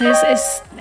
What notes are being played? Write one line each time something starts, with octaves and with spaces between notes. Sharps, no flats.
C#5 D#5 G5 G6